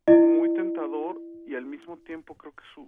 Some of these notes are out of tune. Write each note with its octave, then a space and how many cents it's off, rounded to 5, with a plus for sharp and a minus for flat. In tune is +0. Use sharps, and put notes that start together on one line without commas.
E4 +30 D#5 -35